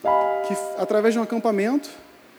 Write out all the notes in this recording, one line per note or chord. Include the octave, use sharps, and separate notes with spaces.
G4 D#5 F5 G#5 B5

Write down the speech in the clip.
Que, através de um acampamento,